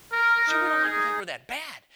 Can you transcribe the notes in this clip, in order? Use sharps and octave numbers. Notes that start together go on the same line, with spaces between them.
A#4
D#4
G#4